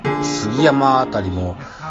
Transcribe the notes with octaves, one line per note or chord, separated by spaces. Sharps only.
A#1 D3 G#4
A#3 G#4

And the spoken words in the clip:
杉山あたりも